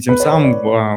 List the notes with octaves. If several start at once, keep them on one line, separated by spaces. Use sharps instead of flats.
B4
C#5
C#5
D5